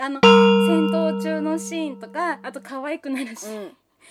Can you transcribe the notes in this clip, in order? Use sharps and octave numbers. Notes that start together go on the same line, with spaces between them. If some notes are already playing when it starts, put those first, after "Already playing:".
G3 A#4 A#5 E6 F7